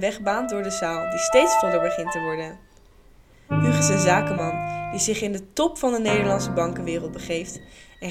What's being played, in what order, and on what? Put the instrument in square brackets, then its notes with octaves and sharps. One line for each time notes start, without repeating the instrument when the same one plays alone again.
[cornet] E5
E5
[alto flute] A5
D5
[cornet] A5 [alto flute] C6
[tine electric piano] G#1 [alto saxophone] D4
[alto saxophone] F4
[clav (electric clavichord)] C2 C3 F3 A#3 F4 A#5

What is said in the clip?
weg baant door de zaal, die steeds voller begint te worden. Hug is een zakenman die zich in de top van de Nederlandse bankenwereld begeeft en